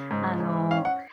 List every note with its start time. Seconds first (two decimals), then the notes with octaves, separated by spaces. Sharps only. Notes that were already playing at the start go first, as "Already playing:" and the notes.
Already playing: C#3
0.11 G#2
0.40 G#2
0.71 C#4 F5
0.85 F#5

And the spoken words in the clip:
あの